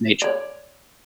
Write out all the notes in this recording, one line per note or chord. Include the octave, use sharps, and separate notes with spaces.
C#5 D5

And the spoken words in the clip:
nature.